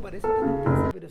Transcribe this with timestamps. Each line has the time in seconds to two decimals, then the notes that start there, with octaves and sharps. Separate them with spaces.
0.24 A4
0.42 C#3
0.66 F1